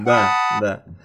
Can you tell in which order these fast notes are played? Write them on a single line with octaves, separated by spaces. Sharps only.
F#5 D#6 B5 A5